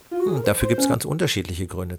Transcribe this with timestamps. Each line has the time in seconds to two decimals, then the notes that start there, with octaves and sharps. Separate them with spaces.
0.11 F4
0.20 F#4
0.28 G#4
0.36 A#4
0.44 C5
0.61 C5
0.78 C#4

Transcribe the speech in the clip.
Hm, dafür gibt es ganz unterschiedliche Gründe.